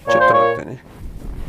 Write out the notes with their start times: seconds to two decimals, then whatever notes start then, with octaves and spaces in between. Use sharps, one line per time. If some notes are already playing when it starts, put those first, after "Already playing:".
0.07 A#2 C#5
0.20 C5
0.34 C#5